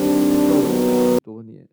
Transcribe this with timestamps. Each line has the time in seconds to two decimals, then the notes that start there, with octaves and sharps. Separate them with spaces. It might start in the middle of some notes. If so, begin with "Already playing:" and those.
Already playing: D#3 G3 C4 D4
0.61 D#3 F#3 B3